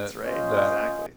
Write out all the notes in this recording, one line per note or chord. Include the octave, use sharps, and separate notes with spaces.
C#4 F4 C5 D#5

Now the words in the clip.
That's right. That exactly.